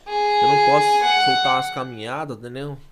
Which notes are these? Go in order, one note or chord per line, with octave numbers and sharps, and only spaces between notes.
G#4
F#5